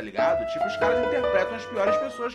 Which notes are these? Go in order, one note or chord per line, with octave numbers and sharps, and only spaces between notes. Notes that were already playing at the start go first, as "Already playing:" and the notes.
E5
F5
B4
B4
D5
D#5